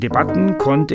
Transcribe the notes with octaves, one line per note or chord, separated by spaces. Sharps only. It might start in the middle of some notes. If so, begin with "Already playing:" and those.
G1
D#4
G#4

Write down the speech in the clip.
Debatten konnte